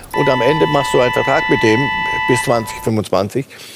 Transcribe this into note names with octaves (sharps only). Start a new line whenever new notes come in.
A5 B5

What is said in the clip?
Und am Ende machst du einen Vertrag mit dem bis 2025